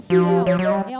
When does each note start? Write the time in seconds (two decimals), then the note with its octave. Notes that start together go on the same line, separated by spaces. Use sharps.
0.10 F3 F#4
0.28 G4
0.46 F3 C#5
0.59 F#3
0.64 D#5
0.71 G3